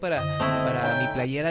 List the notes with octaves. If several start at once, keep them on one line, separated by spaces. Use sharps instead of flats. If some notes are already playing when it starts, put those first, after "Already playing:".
F#2 D3 D#5
D#2 A3 C4 E4
C#4 D#4 G5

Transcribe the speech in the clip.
para, para mi playera